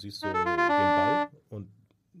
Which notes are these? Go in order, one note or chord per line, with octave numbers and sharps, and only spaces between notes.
D#4
A4
F4
F4
D4